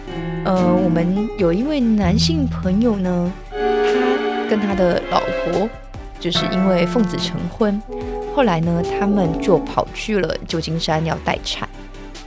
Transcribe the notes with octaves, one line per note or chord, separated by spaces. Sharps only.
E3 F3 F#4
G2 D#3 A#3
G#4
E2
A#3 D4 G4 G#4 F#5
F4
C#4 C5 E5
F3 A3 E5
B3 G#4
A2 C#3 G4
D3 A3 B3 C#4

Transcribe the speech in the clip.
呃，我们有一位男性朋友呢，他跟他的老婆就是因为奉子成婚，后来呢，他们就跑去了旧金山要待产。